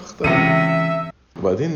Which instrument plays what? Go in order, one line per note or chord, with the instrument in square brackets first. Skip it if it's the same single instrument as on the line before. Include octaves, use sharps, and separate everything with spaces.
[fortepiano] C#2 C3 [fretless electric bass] E3 C#4 [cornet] E5 [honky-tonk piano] A#6 C#7 D#7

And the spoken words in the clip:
أختار إيه. وبعدين